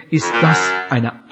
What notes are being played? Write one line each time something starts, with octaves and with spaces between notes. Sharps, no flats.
F2
A#2
F#2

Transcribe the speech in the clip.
ist das eine